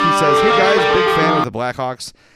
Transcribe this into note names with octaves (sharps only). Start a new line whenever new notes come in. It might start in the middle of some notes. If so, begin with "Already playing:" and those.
Already playing: G3 D4
A4
C4
G4
A#3
A3 A4
G3 A#4
F3 A4
G4
D#4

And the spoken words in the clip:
He says, Hey guys, big fan of the Blackhawks